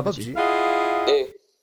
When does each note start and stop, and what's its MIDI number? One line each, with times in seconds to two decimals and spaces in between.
0.37 1.11 64
0.37 1.11 65
0.37 1.11 68
0.37 1.11 75
0.37 1.11 77
0.37 1.11 78